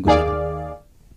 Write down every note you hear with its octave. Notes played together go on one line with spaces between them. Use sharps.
D#2 D#3 G#4 D5 F5